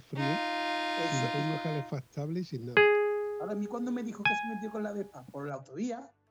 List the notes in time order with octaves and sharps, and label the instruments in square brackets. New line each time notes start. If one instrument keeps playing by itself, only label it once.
[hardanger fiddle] D#4 F4
[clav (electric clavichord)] G#4
G#5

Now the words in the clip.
frío, Eso, sin puño con- calefactable y sin nada. Ahora, a mí cuando me dijo que se metió con la Vespa por la autovía,